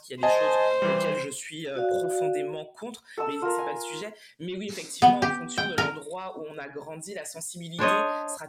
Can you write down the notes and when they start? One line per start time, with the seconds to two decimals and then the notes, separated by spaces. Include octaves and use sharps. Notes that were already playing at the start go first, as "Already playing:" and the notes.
0.23 C5 D#5 G#5 A5
0.82 E3 G3
1.75 F#4 D5 F5
3.17 A4 E6
3.42 F4 A#4
3.58 G#5
5.02 B3
5.22 G4
5.58 G5
5.78 A#4
7.79 D4 C5 C#5 D#5